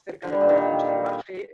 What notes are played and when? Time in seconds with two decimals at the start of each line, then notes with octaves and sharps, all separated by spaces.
0.24 D3
0.32 G3
0.41 A#2
0.49 D#3